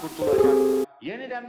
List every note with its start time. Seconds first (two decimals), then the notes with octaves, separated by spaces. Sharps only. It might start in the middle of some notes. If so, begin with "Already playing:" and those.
0.22 C5
0.27 A4
0.33 G4
0.38 G#4
0.44 C4